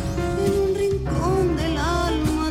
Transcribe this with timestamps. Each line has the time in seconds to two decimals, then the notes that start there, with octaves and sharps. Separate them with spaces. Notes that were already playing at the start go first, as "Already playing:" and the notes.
Already playing: F#2 C#3 E3
0.17 F4
1.06 D#2 C#3 E3
1.34 F#4
1.48 F4
1.64 E4
1.93 E4
2.08 A4
2.25 B2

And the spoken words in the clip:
En un rincón del alma